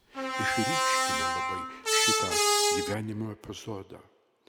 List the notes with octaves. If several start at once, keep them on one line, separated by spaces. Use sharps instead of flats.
C4
A4
G#4